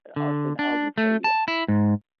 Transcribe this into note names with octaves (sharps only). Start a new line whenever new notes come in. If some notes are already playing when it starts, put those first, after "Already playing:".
D3
D4
A3
A5
E4
G#2